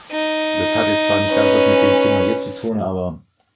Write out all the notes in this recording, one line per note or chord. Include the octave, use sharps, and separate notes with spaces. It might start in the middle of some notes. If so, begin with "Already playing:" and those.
D#4
C#4 B4